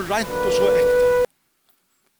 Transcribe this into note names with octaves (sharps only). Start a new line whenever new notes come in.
D3 F#3 A#3 B4